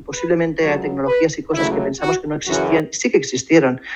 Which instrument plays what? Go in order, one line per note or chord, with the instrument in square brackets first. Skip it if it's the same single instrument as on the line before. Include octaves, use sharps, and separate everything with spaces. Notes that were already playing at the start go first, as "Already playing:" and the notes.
[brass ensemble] B4
C#2 C#3 F#3 C#5
B4
C#2 C#3 F#3 A3 E4
F#4
F#2 C#3 E3 F#4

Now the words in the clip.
Posiblemente tecnologías y cosas que pensamos que no existían, sí que existieron,